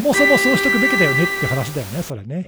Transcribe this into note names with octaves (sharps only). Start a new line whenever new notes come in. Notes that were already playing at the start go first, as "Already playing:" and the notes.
G4 B6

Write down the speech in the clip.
そもそもそうしとくべきだよねって話だよね、それね。